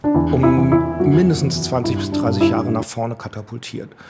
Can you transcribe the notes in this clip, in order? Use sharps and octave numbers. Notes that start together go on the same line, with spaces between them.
D4
E2 E4
E4
E2
E4
F#2 F#4
E3
G2 E4
D4
G2
E4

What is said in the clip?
um mindestens 20 bis 30 Jahre nach vorne katapultiert.